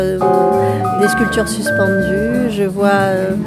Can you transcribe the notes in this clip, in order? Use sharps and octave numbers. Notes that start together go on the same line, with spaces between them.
G4 C5 C#5 F#5 G#5 D#6
F#5 D#6
C#6 G6
D5 G6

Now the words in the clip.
hum, des sculptures suspendues, je vois